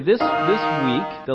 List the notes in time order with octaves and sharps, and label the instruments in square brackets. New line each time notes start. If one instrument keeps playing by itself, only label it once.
[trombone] D#3 [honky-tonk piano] D#4 F5 D#6